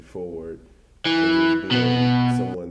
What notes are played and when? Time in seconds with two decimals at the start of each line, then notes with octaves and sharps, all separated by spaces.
1.07 E3
1.72 B2 B3